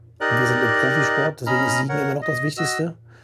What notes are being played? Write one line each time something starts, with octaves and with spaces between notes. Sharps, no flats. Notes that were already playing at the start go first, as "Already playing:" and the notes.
D#4 G4 A#4 D5 D#5 F#6
C#4 D#5 A#5 B5 F6
A#4 C#5 F#5
D#5
F#4 D#5 E6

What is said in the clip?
und wir sind im Profisport, deswegen ist Siegen immer noch das Wichtigste,